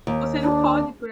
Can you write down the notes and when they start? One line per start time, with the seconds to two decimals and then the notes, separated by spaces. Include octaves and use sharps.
0.07 D#2
0.39 D4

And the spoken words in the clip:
você não pode por